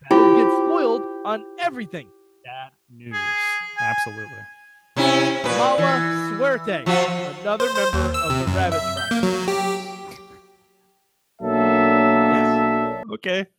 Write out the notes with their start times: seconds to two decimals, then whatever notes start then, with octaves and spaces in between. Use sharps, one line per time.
0.11 E4 F4 G4 C5
3.13 G#4
3.77 G#5
4.96 C3 C#4 E4
5.44 A#2 B4
5.78 E3
6.86 F3 F4 F#4
7.60 C5
7.75 C5
7.93 D#2
8.14 E6
8.30 C3
8.47 F#2
8.72 E5
8.97 G6
9.11 A#3
9.23 F#3
9.48 G4
11.42 B1 F#3 A#3 D4 A4 E5